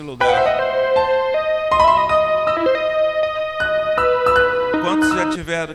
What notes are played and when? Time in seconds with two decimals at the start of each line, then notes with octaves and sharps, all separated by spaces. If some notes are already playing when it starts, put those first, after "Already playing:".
0.20 B4 G5
0.29 F#5
0.33 C5 E5
0.46 D#5 F#5
0.59 C5
0.96 A5
1.34 D#5
1.71 D#5 C6
1.80 B5
1.84 E5 C6
1.97 D#5
2.09 D#5 D#6
2.47 D#5 E6
2.57 E4
2.66 C5
2.75 D#5
3.23 D#5
3.60 F#6
3.97 B4 E6
4.26 E6
4.36 F#6
4.74 D#4
5.02 F#6
5.11 E6